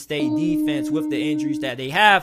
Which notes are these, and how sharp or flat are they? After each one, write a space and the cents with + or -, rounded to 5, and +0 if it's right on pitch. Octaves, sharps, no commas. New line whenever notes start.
D#4 -35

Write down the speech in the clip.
State defense with the injuries that they have.